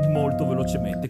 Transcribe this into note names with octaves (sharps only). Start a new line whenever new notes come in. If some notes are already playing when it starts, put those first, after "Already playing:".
Already playing: G#1 G2 F3 C5 D#5
B3 F5
F3